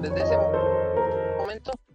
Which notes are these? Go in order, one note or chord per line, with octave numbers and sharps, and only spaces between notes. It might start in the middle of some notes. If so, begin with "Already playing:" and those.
Already playing: F2 D#3 C5
C#5
D#5
A#4 C#5
A4 C5
A#4